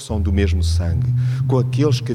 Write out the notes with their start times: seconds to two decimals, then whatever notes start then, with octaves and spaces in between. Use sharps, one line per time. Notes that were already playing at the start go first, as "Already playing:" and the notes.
0.10 E2
0.75 F2
0.91 B2
1.08 B2
1.24 C3
1.40 B2
1.56 B2
1.73 B2
1.89 A#2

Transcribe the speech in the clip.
são do mesmo sangue, com aqueles que